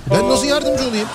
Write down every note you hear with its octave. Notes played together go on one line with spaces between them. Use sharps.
G3 F4
C5 E5
F4
C5 E5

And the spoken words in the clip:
Ben nasıl yardımcı olayım?